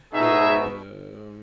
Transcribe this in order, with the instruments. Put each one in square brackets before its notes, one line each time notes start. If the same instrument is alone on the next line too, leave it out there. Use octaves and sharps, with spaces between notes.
[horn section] B2 [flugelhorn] D#4 [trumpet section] G#4 E5